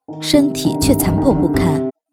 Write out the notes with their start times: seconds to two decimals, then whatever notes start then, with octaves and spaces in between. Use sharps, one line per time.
0.08 D#3
0.33 C3
0.65 D#3
0.73 D3
0.82 G2 C3
0.99 D#3
1.06 G2
1.18 D#3
1.31 F2
1.36 D3
1.54 G2 C3